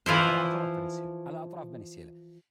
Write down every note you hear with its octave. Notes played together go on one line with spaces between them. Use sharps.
E3 F3 E4 C5